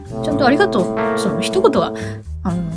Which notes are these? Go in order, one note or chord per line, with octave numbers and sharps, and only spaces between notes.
A2 C3
A3 A#3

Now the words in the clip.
ちゃんとありがとう、その一言は、あの、